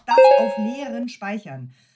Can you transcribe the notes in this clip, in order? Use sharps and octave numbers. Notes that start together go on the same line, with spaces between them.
A#5
C5
G#5
C#5